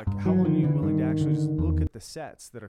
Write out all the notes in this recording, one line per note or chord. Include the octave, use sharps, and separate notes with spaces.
G2
E3 F#3
D3 D#3 F3
D3 E3
G2 D#3
D3
E2